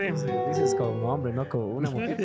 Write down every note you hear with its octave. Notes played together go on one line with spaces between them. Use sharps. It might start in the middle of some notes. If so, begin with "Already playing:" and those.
Already playing: G3
E3
G#2 F#4
A#3
G4
A#3
E3 C#5
F2
F2
C#3 D5
C#3
F2
F3 F5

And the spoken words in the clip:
pues, eh, dices con hombre, no con una mujer,